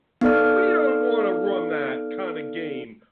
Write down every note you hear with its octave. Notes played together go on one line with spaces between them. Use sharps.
B3 D#4 A4 D5 F6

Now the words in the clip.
we don't want to run that kind of game.